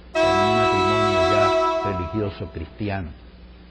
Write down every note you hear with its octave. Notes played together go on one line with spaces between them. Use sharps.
E4 F#4 E5